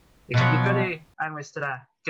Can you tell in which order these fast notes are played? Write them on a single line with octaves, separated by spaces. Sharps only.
B2 F3 F#3